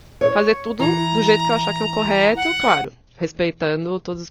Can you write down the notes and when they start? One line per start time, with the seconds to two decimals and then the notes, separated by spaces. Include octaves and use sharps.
0.21 C#5
0.79 E3 A#5
2.36 F#5